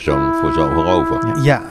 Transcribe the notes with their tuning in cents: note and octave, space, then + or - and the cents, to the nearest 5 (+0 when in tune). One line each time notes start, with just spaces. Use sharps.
E4 +0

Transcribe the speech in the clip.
zo'n voor zo'n rover. Ja. ja,